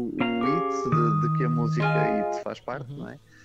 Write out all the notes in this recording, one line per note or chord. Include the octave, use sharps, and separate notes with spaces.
C#4 F5 A#5
G4 G#4 D6
D#3 D#6
G#3 F4 D#5 G#5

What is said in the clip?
o It, de, de que a música It faz parte, não é?